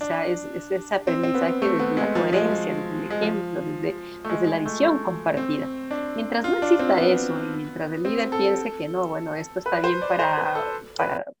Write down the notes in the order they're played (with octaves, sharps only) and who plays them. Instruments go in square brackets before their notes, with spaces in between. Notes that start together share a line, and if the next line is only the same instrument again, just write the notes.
[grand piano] D4
C4
C4
B3
A3
B3
G#3
F3
G#3
F3
G#3
F3
A3
G#3
G#3
A3
A3
C4
D4
F4
D4
C4
B3
C4
A4
B4
C5
D5
C5
B4
A4
B4